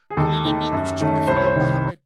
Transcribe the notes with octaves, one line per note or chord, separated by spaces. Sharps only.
G#4
D#2 A4
D#3 A3
F#2
D#3 A3 C#4
C2 C5
C#5
C5
C3 D#3